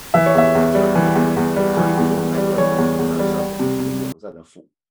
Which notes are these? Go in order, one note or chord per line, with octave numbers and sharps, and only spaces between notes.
E3 E5
C#5
E2 E5
E2
G3
E3
E2
E2
G3
E3
E2
E2
G3
E3 C#5
E2
E2
G3
G3
C3
C3